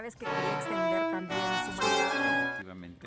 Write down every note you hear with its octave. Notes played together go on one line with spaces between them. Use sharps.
B2 D3 F#3 C#4 A4 A#4
E4
A#2 D4 F#4
C#4 G4 A4 C5
B2 C#4 D4 G#5